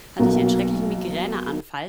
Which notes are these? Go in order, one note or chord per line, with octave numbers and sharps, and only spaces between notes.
B1 B2 F#3 A#3